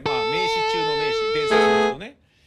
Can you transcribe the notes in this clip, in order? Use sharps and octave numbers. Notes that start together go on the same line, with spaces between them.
A4
A3 B3 G#4